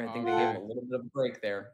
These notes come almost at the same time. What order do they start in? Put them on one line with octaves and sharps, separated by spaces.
F4 F#5 A4 G5